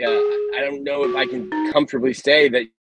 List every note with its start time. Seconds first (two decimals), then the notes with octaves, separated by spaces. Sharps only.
0.07 G#4
1.03 F#4
1.52 D#4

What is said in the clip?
I don't know if I can comfortably say that